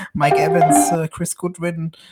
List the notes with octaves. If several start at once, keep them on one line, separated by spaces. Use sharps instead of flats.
F5
G4 G5
G4
F5
D4
G5